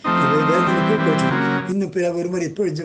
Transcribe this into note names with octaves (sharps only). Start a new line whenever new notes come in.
F3 A3 C4 D#4
F3 A3 C4 D#4
E3 G3 C4
E3 G3 C4
C#3 F#3 A#3